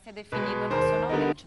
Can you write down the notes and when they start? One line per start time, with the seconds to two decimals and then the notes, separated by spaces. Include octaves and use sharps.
0.32 B2 G#3 B4
0.70 D#2 A#4 C5
1.09 D3 G3 B3 D#4 A#4